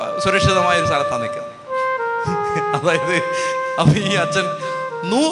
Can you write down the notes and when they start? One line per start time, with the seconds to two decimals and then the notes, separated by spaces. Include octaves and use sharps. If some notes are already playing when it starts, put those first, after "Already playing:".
Already playing: D5
1.69 C5
1.98 A#4
2.27 G#4
2.86 C5
4.03 D5
4.61 C5
4.91 A#4